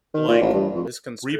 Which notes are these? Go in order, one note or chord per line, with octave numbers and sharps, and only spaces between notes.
D#3
A#2
A1
G2
F2